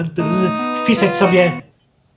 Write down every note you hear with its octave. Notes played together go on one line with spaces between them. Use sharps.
A3 D#4
B3
F4
D#4 F#4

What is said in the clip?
y, wpisać sobie